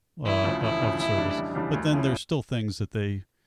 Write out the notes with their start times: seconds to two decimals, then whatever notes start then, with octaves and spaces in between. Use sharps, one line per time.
0.25 E1 E4
0.44 D2 C#3 F3
0.62 E1 E4
0.81 D2 C#3 F3
0.99 F1 E4
1.17 E2 C#3 G3 D4
1.36 F1
1.54 E2 C#3 G3 D4
1.73 D2
1.92 C#3 F3 C#4 E4